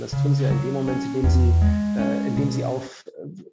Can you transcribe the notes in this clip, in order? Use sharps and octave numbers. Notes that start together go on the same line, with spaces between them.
C#3
F#3
C#4
E2
G#3
C#4
B2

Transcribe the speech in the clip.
Das tun sie ja in dem Moment, in dem sie, äh, in dem sie auf